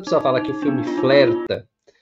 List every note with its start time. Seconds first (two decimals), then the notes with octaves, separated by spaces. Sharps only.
0.07 D#4
0.37 D#4
0.62 D4
0.68 B3
0.87 F4
0.97 D#4
1.12 F4
1.28 F4